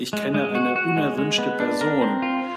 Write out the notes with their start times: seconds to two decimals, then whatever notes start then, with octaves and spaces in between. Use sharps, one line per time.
0.13 G#3
0.34 G#3
0.55 F#4
0.76 F#4
0.96 G#3
1.18 G#3
1.38 B3
1.60 D4
1.81 A#4
2.02 C4
2.22 F4